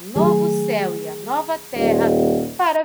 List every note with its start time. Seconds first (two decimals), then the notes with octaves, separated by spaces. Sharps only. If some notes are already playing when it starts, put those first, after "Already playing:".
0.16 D#3 F#3 A3 G#4
1.75 D#1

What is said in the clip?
novo céu e a nova terra para